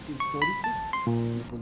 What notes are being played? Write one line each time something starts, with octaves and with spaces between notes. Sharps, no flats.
C#6
B5
A5
C6
A#2